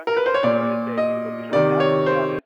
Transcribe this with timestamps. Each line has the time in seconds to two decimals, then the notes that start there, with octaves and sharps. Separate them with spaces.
0.07 A#4
0.17 B4
0.26 C5
0.34 C#5
0.43 A#2 D5
0.98 D#5
1.52 C3 D#3 D5
1.80 C#5
2.06 C5